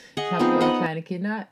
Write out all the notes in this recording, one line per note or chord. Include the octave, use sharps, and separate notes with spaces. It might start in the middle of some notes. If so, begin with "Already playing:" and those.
G#4 D#5 F#5
F3 B3 C4 D#4
B3 D#5 F#5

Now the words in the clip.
Ich habe äh, kleine Kinder.